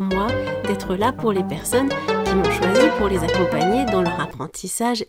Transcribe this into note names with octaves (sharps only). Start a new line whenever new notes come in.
A1 C#5
G2 C5
D#3 C5
G3 B4
A1
G2
D#3
G3
A1
G2 B4
D#3 C#5
G3 A4
C2 G4
A#2 G#4
F#3 A#4
C5
A#3 B4
C2
A#2
B4
F#3 C5
A#3
F#5
C2
A#2 E5
F#3 A5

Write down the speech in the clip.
moi d'être là pour les personnes qui m'ont choisi pour les accompagner dans leur apprentissage